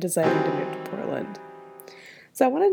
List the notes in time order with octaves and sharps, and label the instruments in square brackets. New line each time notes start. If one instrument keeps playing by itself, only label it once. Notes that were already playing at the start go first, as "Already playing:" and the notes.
[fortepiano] D#3 E3 F#3 G3 C4